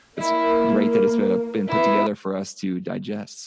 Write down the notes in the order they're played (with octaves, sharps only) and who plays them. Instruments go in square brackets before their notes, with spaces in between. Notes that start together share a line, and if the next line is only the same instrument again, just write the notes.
[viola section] A#3 [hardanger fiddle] E4
[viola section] B3 [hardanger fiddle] E4